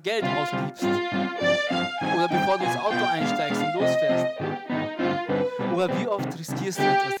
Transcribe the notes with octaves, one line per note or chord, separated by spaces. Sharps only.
D2 C3 G3 F4
D2 C3 G3
G#2 G3 C4 F4
G#2 G3 C4
G2 F3 C4 D5
G2 F3 C4 F5
G2 D#3 G3 C4 D#4 G#5
G2 D#3 G3 C4 D#4 G5
B2 B3 F4 G#5
B2 B3 F4 G5
B2 G#3 B3 D4 F5
B2 G#3 B3 D4
C3 F3 C4 D#5
C3 F3 C4
G#2 D#3 B3 G4
G#2 D#3 B3 D#4
G2 D3 G3 C4 D#4 F4
G2 D3 G3 C4 D#4 B4
B1 B2 G3 C4 B4
B1 B2 G3 C4
C2 C3 D#3
C2 C3 D#3
D2 D3 G3 B3 D#4 G4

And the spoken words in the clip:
Geld ausgibst. Oder bevor du ins Auto einsteigst und losfährst. Oder wie oft riskierst du etwas